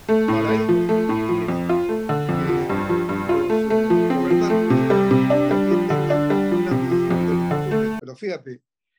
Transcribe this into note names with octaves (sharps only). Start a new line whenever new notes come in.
A3
A2
A3
F3
A3
A2
F3
F2
F4
A3
D3
F2
F3
G2
F3
G2
F4
A3
A3
F3
C4
F3
A3
C3
G3
C3
D4
G3
F3
D3
D4
G3
F3
C3
F3
F2
F3
D3
A3